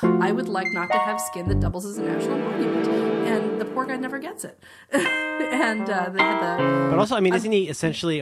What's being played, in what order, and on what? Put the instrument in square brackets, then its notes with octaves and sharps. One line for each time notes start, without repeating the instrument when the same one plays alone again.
[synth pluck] F3 A3 F4 F#4
C7
D#5 F#5 A#5 C#6
G1 G2
[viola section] D3 E3 G3 A3 A#3 E4
[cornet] D#4 [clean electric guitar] C5
[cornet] G3
[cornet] E4 [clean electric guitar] G4 A#4 C6
[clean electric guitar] C#3 E3 [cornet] C5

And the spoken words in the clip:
I would like not to have skin that doubles as a national monument, and the poor guy never gets it. and uh, they had the But also, I mean, isn't he essentially?